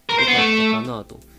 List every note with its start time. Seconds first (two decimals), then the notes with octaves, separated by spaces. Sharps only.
0.09 A#4
0.19 C5
0.28 B3
0.37 A3